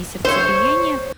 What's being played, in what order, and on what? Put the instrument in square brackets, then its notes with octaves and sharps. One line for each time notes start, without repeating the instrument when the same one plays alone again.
[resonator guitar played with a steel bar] C5 C#5